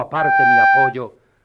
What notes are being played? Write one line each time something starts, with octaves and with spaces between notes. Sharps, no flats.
G5